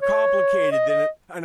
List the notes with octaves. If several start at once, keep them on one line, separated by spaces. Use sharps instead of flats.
C#5
D#5
D#5